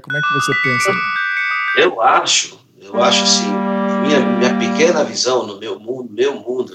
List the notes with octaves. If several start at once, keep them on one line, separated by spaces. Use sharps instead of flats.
F#6
D6
D#6
B6
C#7
D7
D6
G6
C#7
D#6
G6
G3 A#3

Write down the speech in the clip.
Como é que você pensa? Eu acho, eu acho assim, a minha, minha pequena visão no meu mundo, meu mundo